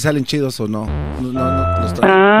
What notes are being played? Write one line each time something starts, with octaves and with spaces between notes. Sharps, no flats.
D2
F2 E5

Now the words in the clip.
salen chidos o no? No, no, no los traen.